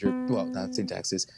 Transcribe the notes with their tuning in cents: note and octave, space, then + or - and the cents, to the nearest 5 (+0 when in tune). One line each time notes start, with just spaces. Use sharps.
B3 +40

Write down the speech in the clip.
You're well, not same taxes.